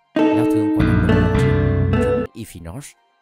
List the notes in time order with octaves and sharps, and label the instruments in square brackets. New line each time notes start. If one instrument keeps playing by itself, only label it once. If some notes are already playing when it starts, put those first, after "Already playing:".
[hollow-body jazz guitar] D#4 A4
[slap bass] A#1 F#2
[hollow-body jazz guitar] A3 D4
[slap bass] C2 F#2 B2
[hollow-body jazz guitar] A3 B3